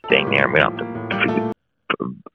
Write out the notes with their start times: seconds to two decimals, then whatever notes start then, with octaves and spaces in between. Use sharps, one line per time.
0.04 A4
0.10 G3 A#3 G4
0.27 A2
0.44 A2
0.61 F3
0.77 A#3
0.95 A2
1.11 G3 A#3 G4
1.28 A#2 A3 A4